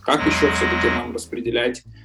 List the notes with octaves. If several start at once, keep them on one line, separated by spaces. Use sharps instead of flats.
E2 F#3 G#3 A#6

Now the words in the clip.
как еще все-таки нам распределять